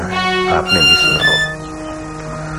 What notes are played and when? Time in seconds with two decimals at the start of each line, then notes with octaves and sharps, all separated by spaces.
0.12 F#4
0.68 F6
1.21 A6